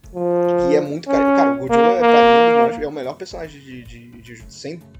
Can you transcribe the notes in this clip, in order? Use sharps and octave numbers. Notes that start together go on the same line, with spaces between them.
F3
C#4
A#3
A#3